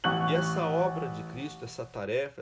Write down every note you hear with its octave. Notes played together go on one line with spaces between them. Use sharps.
A1 C#6 F#6 F#7